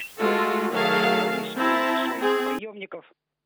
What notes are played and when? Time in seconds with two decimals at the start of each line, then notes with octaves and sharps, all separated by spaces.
0.18 G#3 A3 F4 F#4 A4
0.72 D#3 F#3 A3 G#4 F5 A5
1.55 C4 E4 A5 A#5
2.19 C4 G#4